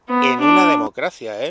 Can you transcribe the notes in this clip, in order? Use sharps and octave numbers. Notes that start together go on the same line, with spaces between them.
B3
D4